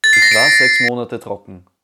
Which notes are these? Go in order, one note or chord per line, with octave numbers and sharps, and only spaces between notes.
A6
C7
A#6
D7